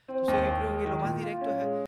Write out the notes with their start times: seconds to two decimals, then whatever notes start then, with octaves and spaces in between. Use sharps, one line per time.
0.08 C4
0.28 D#2
0.47 D#2
0.66 G#3
0.85 D#3
1.04 A#2
1.23 F4
1.41 C#4
1.61 G#3